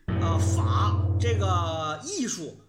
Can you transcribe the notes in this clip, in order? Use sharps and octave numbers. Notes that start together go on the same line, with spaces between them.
F#2 A2 C3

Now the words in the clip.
呃法这个艺术。